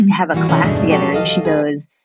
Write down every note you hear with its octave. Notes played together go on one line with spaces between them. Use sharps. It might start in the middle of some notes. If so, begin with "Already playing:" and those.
E3 G3 A#3 F#4
C3 D#3 E3 G#3 A3 C#4
E2 G2 B2 G#3 A3 D4
F3 F#3 F#4 G4 A4 B4
A4 D#5 F5
G#4 B4